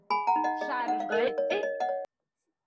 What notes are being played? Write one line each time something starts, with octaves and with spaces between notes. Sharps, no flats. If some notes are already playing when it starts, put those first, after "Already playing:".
G#4 G#5 B5
F#5 A#5
D#4
D#5 F#5
G#4 D#5
D#4 F#5
F5
A#4 D#5
C#5
D#5
C#5 D#5
D#5 F#5
C#5